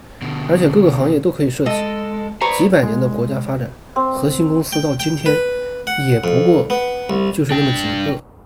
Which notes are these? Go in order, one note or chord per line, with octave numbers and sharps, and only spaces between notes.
B2 D3
G#3 A4 D#5
B4 C5 D5 A#5 C#6
G#3
C4
G5
G5
B4
F#5
F2
B3
C2
D4 G5